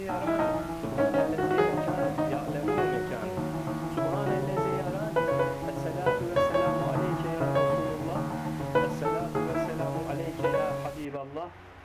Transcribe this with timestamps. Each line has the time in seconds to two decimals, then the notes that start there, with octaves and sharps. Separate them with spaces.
0.09 B1
0.24 E3 E4
0.39 B1 D#4
0.54 E3
0.68 E3
0.83 A2
0.98 G#2 C#4
1.13 G#1 C#4
1.18 D#4
1.28 G#2
1.38 F#4
1.43 G#1
1.51 F#4
1.58 F#3 G#4
1.73 G#1 D#4
1.88 G#1
1.98 C#4
2.03 G#1
2.18 G#1 D#4
2.32 G#1
2.48 G#1
2.63 G#2 G#4
2.78 G#1 F#4
2.93 F#3
3.07 F#3
3.22 F#3
3.37 D#2
3.53 E3
3.67 D#2
3.82 E3
3.97 C#3 E4
4.12 C#3
4.26 D#2 F#4
4.42 C#3
4.56 E3 A4
4.72 C#3
4.87 D#2
5.02 E3
5.16 E3 B4
5.28 C#3 C#5
5.39 B4
5.46 C#3
5.62 E3
5.76 C#3
5.91 E1
6.06 E1 B4
6.21 E1
6.36 E1 C#5
6.51 E3 C#5
6.66 D#2
6.81 C#3
6.95 D#2
7.11 E3
7.26 E3
7.40 C#3
7.55 E1 C#5
7.70 D#2
7.85 E1
8.00 C#3
8.15 D#2
8.30 D#2
8.45 D#2
8.60 C#3
8.75 D#2 B4
8.90 D#2
9.05 E3 A4
9.20 D#2
9.35 D#2 G#4
9.49 D#2
9.55 E4
9.64 D#2
9.80 C#3
9.95 E3
10.09 C#3
10.24 E3
10.39 C#3
10.44 B4
10.54 F#1 C#5
10.69 C#3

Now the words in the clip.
yarani, Subhanellezi mekani, ya'lemu mekani. Subhanellezi yarani. Esselatu ve selamu aleyke ya Resulullah. Esselatu ve selamu aleyke ya Habiballah.